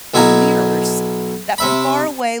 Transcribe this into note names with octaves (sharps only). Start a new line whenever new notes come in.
B1 B2 E4 G#5 A#5
C3 E5 B5